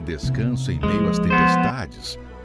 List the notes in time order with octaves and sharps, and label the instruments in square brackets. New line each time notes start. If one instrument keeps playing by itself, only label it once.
[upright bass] C3 B3
[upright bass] F3 A#3 [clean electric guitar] G#3
[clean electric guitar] B3 C5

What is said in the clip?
descanso em meio às tempestades,